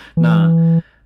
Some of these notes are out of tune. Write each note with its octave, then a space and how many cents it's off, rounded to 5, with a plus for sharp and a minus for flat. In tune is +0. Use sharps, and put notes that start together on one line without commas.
E3 +5